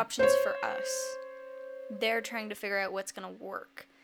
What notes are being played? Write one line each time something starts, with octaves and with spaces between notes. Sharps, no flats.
C5 C#5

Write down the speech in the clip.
options for us. They're trying to figure out what's gonna work.